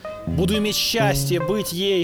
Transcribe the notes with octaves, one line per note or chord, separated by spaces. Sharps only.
D#5
E2
D5
C#3
C5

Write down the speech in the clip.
буду иметь счастье быть ей